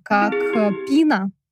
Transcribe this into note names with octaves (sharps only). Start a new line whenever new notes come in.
C4
E4
G#4
G#4
G4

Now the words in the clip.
как э, Пина,